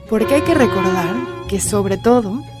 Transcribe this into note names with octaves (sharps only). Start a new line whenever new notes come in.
F#3 F4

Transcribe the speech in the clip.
Porque hay que recordar que sobre todo